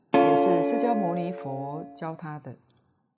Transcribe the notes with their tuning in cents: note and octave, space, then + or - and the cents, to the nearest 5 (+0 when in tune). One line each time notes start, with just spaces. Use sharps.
C#4 +35 F4 +0 A4 +0